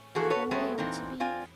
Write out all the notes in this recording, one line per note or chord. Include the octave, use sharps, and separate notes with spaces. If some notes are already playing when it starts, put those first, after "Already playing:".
E3 F3 A#3 F#4 G#4 A4
F#4 A4 B4 C#5
F#3 G#3 A3 B3 C4
A#2 E3 C4 D#4
C4 F4 D5 G#5